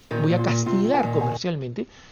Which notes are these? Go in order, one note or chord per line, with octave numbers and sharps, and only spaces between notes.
A#2 D#3 C5
A#2
F4
A#2
C3 F4
C3
G#5
A#2 D#3
G#5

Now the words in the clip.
voy a castigar comercialmente